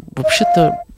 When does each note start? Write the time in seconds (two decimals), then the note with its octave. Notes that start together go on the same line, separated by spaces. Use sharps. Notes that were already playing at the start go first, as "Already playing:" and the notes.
0.23 D#5
0.31 E5
0.38 F5